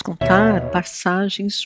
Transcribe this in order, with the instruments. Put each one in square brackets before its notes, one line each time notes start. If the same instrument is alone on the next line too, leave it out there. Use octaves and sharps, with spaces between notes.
[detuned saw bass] D#2 [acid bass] B2 [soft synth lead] C#5 [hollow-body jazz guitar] E5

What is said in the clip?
contar passagens